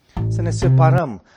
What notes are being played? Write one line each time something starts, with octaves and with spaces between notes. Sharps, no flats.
A1
C3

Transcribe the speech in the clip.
să ne separăm.